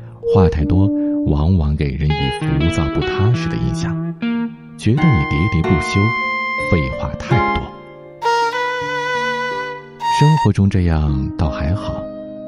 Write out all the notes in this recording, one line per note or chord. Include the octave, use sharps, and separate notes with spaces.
A#4
D4
G#4
D#3
E4
F#4
E3
A#3
D#3 F#5 C6
A3 A#3 F#4 C6
G#3 C#4 F4 C6
A#4
B4
A#5